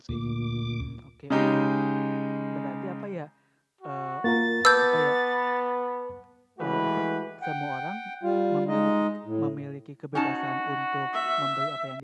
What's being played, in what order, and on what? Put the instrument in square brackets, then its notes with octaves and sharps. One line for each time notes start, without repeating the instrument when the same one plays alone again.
[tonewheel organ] D2 A#2 D6
[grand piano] C#3 G#3 D#4 G4
[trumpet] F#4
[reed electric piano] A#3 F4 A#4 [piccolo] A6
[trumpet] B3 [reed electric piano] B4 A5 D6 [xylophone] E6 G6
[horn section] E3 G#3 A3 F#4 G4 B4
[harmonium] F#5 G5
G3 F4
G#3 D#4 D#5
A2
[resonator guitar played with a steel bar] C#4 D#4 A5 [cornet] F#4
[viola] E5